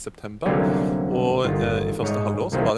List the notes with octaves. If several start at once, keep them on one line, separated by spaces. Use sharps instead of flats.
C2 D3 F#3 A#3 C#4 G4
G1 D#3 F4
G#2 C#5 D#5
C2 C3 D#3 A#3 C4 F4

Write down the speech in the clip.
september. Og uh, I første halvår så var